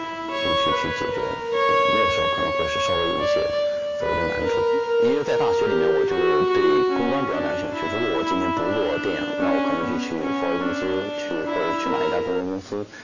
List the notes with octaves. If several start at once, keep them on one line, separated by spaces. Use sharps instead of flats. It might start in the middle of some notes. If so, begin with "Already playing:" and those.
Already playing: E4
C#5
B4
A#4
C#5
C#5
D5
B4
A#4
A#4
A#4
G4
F#4
F#4
C#4
D4
E4
E4
D4
C#4
B3
C#4
D4
E4
A#4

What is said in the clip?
去去去解决。对，那时候可能会是稍微有一些所谓的难处。因为在大学里面，我就是对公关比较感兴趣。如果我今天不做电影，那我可能就去华为公司去，或者去哪一家公关公司